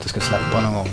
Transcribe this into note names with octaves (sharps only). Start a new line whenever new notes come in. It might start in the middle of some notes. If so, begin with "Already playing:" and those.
A#2 G4 C5 E6 F6